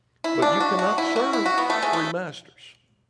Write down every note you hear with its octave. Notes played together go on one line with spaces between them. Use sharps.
E4
D4
F#4
F#4
E4
F#4
E4
F#4
B3
A3
G#3
A3